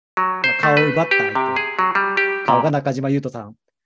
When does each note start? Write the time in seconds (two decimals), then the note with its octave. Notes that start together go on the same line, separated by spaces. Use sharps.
0.17 F#3
0.44 C5
0.63 A3
0.77 B4
1.11 G4
1.35 C3
1.56 G#4
1.79 F#3
1.95 G3
2.17 G4
2.48 A#2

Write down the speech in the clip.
まあ、顔を奪った相手、顔が中島優斗さん